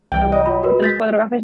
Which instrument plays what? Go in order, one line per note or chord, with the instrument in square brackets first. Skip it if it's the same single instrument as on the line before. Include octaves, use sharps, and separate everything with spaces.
[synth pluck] C2 E3 G3 [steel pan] G5
[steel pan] D#5
[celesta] F4 B5
F#4 A#4 B4
[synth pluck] G#3 [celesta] G6 A6 B6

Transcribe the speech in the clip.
tomo tres, cuatro cafés.